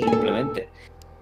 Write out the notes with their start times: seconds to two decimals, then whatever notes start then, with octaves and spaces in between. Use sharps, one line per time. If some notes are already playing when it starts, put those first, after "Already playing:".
0.02 A4
0.07 G#5
0.12 A4